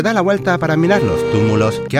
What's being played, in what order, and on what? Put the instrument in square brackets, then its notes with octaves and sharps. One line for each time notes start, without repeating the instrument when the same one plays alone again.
[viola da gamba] E2 A#4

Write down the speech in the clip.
da la vuelta para mirar los túmulos que